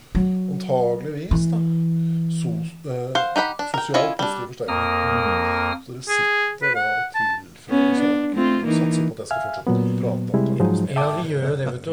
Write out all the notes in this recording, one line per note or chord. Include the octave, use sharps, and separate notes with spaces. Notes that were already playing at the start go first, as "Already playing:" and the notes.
F#3
E3
C5 F5 F#5
D#4 G4 F#5 B5
D4
A#4 G5
C#4 E4 F4 C#5 D#5
G3 D4
F2 A#3 A#4 D#6 F6
G#4
B4
F#5
A5
B3 C#4
D4
A3 C4 F4
E3 A#3 D#4
E5 F5 G#5 F6
A#2 F#3 B3
C3 G3 G#3 E4
G#2 F3 F#3 G#3 D#4
E5 G5 A5 D6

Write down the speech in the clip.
antageligvis da, so, eh, sosial positiv forsterkning. Mm. Så dere sitter da og tilfører saker og satser på at jeg skal fortsette å prate, antageligvis. Ja, vi gjør jo det, vet du.